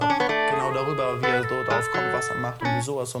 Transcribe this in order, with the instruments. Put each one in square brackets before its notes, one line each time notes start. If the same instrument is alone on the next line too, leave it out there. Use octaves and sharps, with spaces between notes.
[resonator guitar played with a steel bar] D4
C#4
[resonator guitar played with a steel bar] B3 [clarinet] C#5
[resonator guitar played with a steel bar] A3 [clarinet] D5
[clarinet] G#4
F#4
G#4
[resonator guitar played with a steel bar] B3 [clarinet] A4
[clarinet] B4
A4
[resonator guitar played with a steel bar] G#3
F#3
[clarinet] E4
[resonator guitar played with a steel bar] C#4 [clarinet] D4